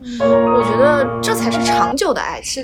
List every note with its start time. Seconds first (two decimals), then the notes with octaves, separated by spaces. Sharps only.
0.20 A#2 A#3 C#5
0.33 A#5
0.47 D#6
0.60 A#2 A#3 C#6
0.99 A#2 A#3
1.39 A#2 A#3
1.54 F5
1.67 G#5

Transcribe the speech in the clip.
嗯，我觉得这才是长久的爱情。